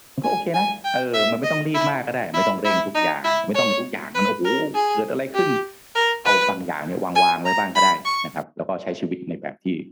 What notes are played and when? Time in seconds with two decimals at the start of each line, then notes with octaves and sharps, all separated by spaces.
0.24 G#5
0.54 G#5
0.84 G5
1.14 E5
1.44 D#5
1.74 E4
2.34 E4
2.65 E4
2.95 D#4
3.24 E4
3.55 C#5
4.15 B4
4.44 A#4
4.75 G#4
5.34 G4
5.95 A#4
6.25 B4
7.15 G#5
7.45 A#5
7.75 B5
8.05 C#6